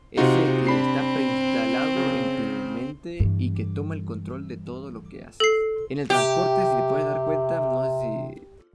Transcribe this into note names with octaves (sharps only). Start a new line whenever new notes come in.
C3 D#4 F4 F#4
C4 D4 B5 C7
C#3
G2 E3
A4 C7
C3 G4